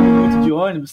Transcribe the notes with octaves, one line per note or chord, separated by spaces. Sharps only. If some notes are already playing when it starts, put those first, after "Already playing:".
Already playing: A#3 C#4